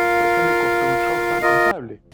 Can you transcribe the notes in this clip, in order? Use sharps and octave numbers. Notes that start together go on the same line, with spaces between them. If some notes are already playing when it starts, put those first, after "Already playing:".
Already playing: F4 A#4 F5
F4 A#4 D#5